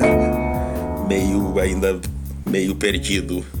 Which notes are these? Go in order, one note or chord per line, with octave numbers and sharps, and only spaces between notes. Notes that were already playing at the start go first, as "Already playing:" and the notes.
D2 B3 F4 A4 D#5 C#7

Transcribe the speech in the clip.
meio ainda meio perdido